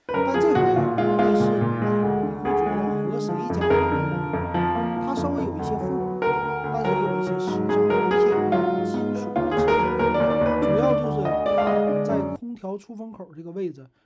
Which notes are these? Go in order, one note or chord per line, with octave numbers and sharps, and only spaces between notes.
B4
F#2 A#4
F3 G#4
A#2 F#4
A#2 F4
G#3 F4
G#3 F4
A#2
A#2
G#3
D2
D3
D2 G#4
G#3
D3
G#3
F3
F2
G#4
F2 A#4
D3
F3
F2
F3
A#3
F3
F2
F2
D2
F#3
B3
D2 A#4
D2
D2
F#3 A#4
F#3
F#3
G#2
G#2 G#4
F#3 A#4
B3 G#4
G#2 F#4
F#3 F4
G#2
G#2
B3
D#2 F4
G#4
D#2
A#4
F#3
B4
D#2 A#4
D5
D#2
D5
D#2 B4
D3 D5
D3 D5
D2
D2 D#5
G#3 D5
F5
G#3 D#5
D3 D5
F#2